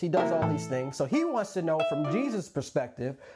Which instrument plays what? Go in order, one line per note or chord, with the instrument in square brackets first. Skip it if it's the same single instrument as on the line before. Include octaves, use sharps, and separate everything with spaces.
[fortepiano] C3 F#3 A#3 [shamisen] E4 A#4
[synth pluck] A2 E3 [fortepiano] A4
[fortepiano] D5
[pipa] E5
[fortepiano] D#4 F4 D5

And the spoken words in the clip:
He does all these things. So he wants to know from Jesus' perspective,